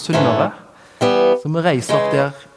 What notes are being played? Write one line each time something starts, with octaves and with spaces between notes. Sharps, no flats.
G#2 E3 A3 C#4
E3 G3 B3
C#3 E3 G#3